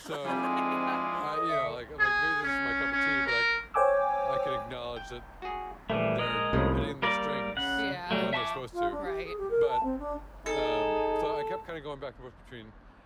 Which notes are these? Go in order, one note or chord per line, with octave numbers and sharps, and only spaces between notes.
F2 G#2 F3 G3 C4 D4 E4 G#5
G#3
F#3 G#3 A4 D#5
D3 E5 C#6
G#4
C#4
C#4
A#4
C5 C#5 G5 G#5 D6 E6
G5
F#4 G#4
A#1 E3 G3 A3
G#3 A#4 D#5
C2 A2 C#3 F3
G3 A#3 A#4 D5
C#3 F#5
F#3 G3 A3
E5 A5 C#6 D6
F4
D4
G4
G#4
G4
A#4
A5
C4
D4
D#4 G#4 A4